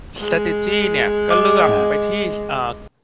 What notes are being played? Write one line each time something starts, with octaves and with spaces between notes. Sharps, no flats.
G#3
D#5 D6